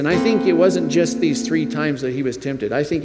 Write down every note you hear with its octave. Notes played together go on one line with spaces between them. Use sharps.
A#3 C4 A4 B4